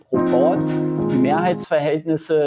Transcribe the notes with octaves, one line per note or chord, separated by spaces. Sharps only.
F3 C4 D#4
D#3 C4 F4
A#2 G#3 F4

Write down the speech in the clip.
Proports die Mehrheitsverhältnisse